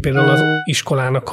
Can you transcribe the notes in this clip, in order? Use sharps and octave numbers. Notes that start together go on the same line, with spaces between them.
D#3 F#5